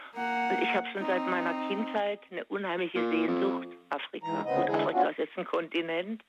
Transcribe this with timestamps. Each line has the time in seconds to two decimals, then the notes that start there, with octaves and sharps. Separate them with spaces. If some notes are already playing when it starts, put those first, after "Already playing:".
0.15 A#3 F#5
0.99 C4 D#4
2.95 A#2
3.28 F2
4.23 G#2 E3 A#5
4.45 D2 C#3 B3 C4 D#5
4.66 D3 E3 G#3 E4 G#4 A4
4.93 B3 C#4 D4 F4 F#4